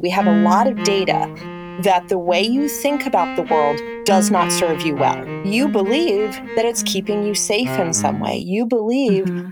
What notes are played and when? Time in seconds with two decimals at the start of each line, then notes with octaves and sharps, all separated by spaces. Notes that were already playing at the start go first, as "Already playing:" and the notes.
0.17 G#3
0.77 F3
1.07 D#3
1.37 F3
2.26 G#3
2.57 A#3
2.87 C4
3.16 C4
3.46 A#3
4.06 G#3
4.36 F3
4.96 C3
5.26 D#3
5.56 G#3
5.85 A#3
6.16 C4
6.45 A#3
6.75 G#3
7.05 F3
7.65 C3
7.94 G#2